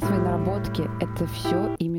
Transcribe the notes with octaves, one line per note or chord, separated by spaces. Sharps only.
A2 G3
E4 G4